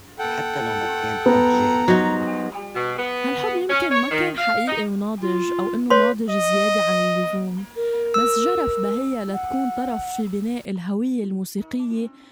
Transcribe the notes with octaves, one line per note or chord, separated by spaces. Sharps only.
A4 F#5 G5
B3 A#5
F#3 D#4 C5
B2
B3
C#4
C#5
D#3
F5
D#4
F4
B4 C#5 C6
D#5
A#4
E6
F#5